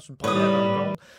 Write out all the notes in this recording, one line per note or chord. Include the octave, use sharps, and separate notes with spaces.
A2 G3 D#4 B4 C#5 D#6